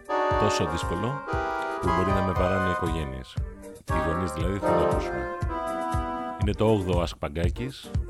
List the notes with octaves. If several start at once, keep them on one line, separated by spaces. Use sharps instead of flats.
D4 D#4 F#4 G#4 C#5 D5
C#4 A#4 C5
E4 G4 G#4 A#4 B4
E4 G#4 C#5 G#5 B5 C6
D5 D#5 G5
B4 C5 D#5 F#5 C6
C#4 D#4 G4 C#5
C4
F2 D3 F3 G3 C4 D#4
F4 C5
B3 E4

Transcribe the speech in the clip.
Τόσο δύσκολο που μπορεί να με βαράνε οι οικογένειες. Οι γονείς δηλαδή θα το ακούσουν. Είναι το 8ο Ask Παγκάκης,